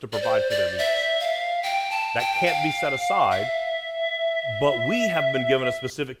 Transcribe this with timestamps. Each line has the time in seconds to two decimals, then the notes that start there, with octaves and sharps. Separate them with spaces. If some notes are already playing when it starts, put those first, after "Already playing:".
0.12 D5
0.22 C5
0.50 D5
0.78 E5
1.20 F5
1.63 G5
1.91 A5
2.19 G5
2.46 F5
3.31 E5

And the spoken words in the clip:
to provide for their needs. That can't be set aside but we have been given a specific